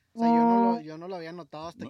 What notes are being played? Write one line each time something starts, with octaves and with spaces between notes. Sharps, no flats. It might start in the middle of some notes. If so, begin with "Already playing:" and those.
A#3